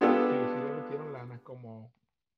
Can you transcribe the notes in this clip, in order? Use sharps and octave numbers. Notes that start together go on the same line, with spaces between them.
G#3 B3 D4 F4 G4 A4